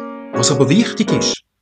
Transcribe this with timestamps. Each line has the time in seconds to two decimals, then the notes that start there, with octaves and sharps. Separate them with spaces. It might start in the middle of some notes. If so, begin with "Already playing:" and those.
Already playing: A#3 C#4
0.33 G#3 C#4 F#4 C#5
1.07 G#3 A#3 B3 C#4 F#4 A#4